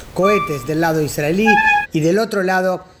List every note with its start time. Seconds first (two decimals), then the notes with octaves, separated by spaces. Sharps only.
0.23 D6
1.45 G#5
1.56 A5
1.65 G#5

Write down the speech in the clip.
cohetes del lado israelí y del otro lado